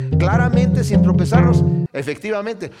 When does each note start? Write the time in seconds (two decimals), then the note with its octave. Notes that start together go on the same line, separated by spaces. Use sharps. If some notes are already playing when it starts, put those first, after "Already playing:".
Already playing: C3
0.12 F2 D#3
0.32 C3 D#3 F3
0.53 F2 E3 F#3
0.73 C#3
0.93 F2 F3 G3
1.14 C#3
1.33 F2 D#3 F3
1.54 C#3